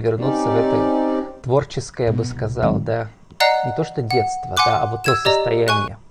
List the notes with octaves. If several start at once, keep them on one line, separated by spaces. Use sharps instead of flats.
C4 C#4 D#4 G4 D5
B2
C2
G#1 F#3
D5 D#5 F#5 A#5 F#6 C7
F#5
F#5 G#5 C6 D6 F#6
E6 G#6 E7
G4 D5 D#5 A#5
G#5 C#6 F#6